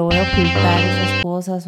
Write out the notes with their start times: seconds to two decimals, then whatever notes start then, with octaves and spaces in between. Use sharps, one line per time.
0.10 F2 C4
0.33 F2
0.45 C4
0.55 G2
0.77 C4